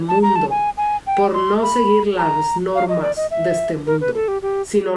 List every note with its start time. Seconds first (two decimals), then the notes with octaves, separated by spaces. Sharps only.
0.09 A5
0.22 A#5
0.35 A5
0.50 G#5
0.77 G#5
1.07 G5
1.34 C6
1.62 B5
2.18 A#5
2.75 F5
2.89 D#5
3.02 D5
3.17 D#5
3.31 E5
3.87 A#4
4.00 B4
4.15 A4
4.28 G4
4.42 G4